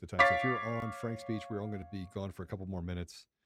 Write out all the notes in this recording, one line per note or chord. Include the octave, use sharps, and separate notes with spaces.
C#5 F5 D6 A6 B6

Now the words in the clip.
the time. So if you're on Frank's speech, we're only going to be gone for a couple more minutes.